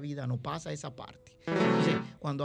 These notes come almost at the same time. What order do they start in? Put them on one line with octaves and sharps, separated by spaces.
E3 G3 F#3 A3 C3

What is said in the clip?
vida nos pasa esa parte. Entonces, cuando